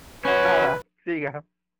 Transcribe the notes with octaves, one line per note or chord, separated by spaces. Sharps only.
C#4 F#4 B4 C#5